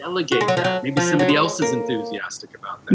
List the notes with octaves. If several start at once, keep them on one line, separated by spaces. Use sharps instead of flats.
F#4
G#3
F#3
F3
F#3
F3
F#3
G#3
A#3